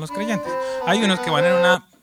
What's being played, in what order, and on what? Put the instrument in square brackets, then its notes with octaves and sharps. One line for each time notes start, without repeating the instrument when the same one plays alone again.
[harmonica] D4 [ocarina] B5
[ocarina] C6
[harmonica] D#3 F3 C4 [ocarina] B5
[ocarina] A#5
A#5
[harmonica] B3 [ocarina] A5
[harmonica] D3 F3 A#3
B3
C4
[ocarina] A5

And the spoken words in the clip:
los creyentes. Hay unos que van en una,